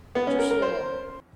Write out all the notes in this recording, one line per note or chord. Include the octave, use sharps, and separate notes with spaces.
B3
C#4
A#4
A#4
C5